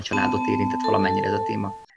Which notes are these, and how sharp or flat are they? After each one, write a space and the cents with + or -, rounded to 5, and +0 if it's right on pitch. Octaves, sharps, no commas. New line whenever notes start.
B3 +45 A5 +0
A4 +25 A5 +0